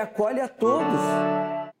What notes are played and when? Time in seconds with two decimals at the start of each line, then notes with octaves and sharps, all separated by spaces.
0.64 A#2 C#6
0.78 D3 F#3 A5
1.04 E5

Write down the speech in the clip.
acolhe a todos.